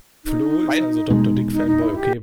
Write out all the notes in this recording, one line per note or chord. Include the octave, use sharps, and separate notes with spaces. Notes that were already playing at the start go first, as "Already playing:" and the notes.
D#4
E2 B2 G#3
D#4
D#4
E4
G4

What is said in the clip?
Flo ist Mein- also Dr. Dick Fanboy, okay,